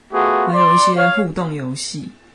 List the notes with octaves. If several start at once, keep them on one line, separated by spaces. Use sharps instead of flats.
A3 B3 F4 F#4 G#4
D5 C6
C#5 F5